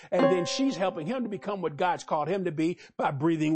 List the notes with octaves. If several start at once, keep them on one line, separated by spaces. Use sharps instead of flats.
C4 C#5